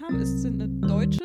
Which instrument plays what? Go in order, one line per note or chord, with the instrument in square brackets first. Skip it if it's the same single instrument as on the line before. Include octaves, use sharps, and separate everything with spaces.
[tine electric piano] C2 C3 F#3 C4
D#2 D#3 G3